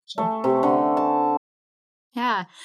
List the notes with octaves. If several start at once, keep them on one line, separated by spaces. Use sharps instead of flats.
A3
C3
D3
A5